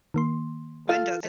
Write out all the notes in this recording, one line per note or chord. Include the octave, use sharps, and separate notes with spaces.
D#3 A#3 C6
F4 A4 F5